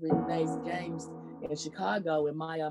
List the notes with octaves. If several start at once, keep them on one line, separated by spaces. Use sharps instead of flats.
E2 A#3 B3 C#4 F#5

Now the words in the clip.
Renee's games in Chicago, and Maya